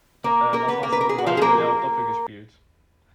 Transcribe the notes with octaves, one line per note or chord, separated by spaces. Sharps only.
A#3 A#4
A#3 A#4
B3 B4
A#3 A#4
B4
A#4
G#4
F#4
F3 F4
G#4
A#3 A#4